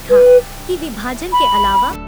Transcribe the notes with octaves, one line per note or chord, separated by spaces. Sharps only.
B4
B5